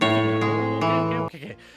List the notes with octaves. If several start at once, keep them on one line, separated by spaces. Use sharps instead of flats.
A2 C#5
G#3
E3